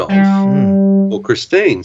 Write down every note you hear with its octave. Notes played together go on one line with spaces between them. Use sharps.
G3